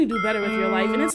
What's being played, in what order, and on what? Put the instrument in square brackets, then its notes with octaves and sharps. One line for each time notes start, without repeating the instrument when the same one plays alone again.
[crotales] E6 F6 C7
[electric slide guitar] A3
[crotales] C#6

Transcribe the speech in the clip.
need to do better with your life. And it's